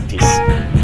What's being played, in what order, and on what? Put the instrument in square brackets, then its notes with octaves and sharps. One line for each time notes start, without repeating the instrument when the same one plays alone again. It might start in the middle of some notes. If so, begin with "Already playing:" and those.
[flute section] A#4 [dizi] G#5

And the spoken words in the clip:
Peace.